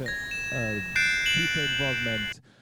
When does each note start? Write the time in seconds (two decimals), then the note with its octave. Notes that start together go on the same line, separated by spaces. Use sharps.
0.06 G#6 A#6
0.31 E7
0.96 F#6 G6 A6 C7 D7 E7
1.26 E7 F#7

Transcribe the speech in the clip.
a, a deeper involvement